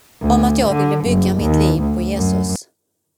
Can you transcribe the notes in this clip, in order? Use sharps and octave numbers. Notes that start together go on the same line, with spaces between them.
D2
D3
F#1
D#2
D2
F#2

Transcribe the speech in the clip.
om att jag ville bygga mitt liv på Jesus.